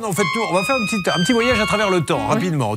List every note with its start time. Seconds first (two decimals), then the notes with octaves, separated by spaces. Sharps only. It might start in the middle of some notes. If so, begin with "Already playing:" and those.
0.17 C6 C#6
0.53 D#6
1.08 G6
1.39 C#6 F6
2.13 C#4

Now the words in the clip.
non, en fait, nous, on va faire un petit, un petit voyage à travers le temps, rapidement.